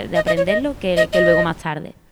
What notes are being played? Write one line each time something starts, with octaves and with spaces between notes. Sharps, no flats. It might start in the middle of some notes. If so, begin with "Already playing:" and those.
D#5
D#5
C#5
D#5
D#5
D#5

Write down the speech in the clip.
aprenderlo que, luego más tarde.